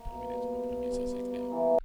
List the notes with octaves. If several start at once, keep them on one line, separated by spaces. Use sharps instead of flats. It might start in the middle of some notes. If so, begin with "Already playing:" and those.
Already playing: A#3
B2
G3
B2
B2
G3
B2
A#3
E3